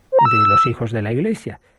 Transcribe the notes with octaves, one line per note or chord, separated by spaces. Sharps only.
C5
A#5
E6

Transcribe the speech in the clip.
de los hijos de la Iglesia